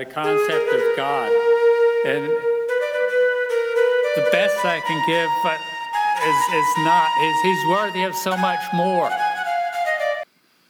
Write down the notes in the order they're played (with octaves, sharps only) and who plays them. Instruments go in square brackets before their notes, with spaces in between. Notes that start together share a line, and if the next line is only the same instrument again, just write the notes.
[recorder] G#4
A#4
B4
A#4
B4
D5
B4
B4
A#4
B4
D5
B4
D5
B5
A#5
A#5
G#5
A#5
B5
A#5
B5
A#5
F#5
G#5
F5
F#5
G#5
F#5
F5
F5
D#5
D5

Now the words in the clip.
a concept of God. And the best I can give is, is not, is He's worthy of so much more.